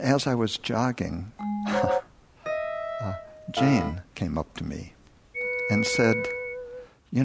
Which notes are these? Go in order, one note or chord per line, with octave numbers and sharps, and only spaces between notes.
G#3
C5 C#5 F#5 A#5
D#5 E5
A2 F5 B5
B4 C#7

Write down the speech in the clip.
as I was jogging, uh, Jane came up to me and said, You